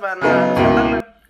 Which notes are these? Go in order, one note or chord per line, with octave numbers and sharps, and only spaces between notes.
C#3 F#3 B3 D#4
C#2 B2 A#3 E4